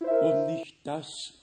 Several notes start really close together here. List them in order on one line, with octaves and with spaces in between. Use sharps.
E4 C5 E5 A#4